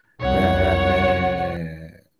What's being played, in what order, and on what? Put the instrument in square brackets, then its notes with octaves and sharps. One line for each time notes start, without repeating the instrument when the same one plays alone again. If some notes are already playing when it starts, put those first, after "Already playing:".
[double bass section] C2 F2 [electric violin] C#5 F#5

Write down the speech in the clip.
é, é, é,